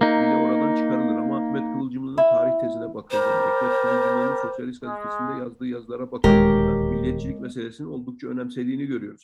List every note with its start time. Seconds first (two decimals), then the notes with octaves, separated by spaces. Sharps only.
0.01 A#3 D#4
2.18 E4
3.11 G3 A#4 C5
4.84 G#3
6.24 D#1 D2 G#3 G4 A#4 C#5 D6